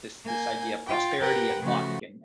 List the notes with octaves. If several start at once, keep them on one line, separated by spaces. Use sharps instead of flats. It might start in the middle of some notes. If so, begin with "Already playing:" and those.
A#3 G#5 G6
F4 G5
G4 A#4 B4 F#5 G5
C#3 F3 A3 F#4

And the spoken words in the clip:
this this idea of prosperity and luck and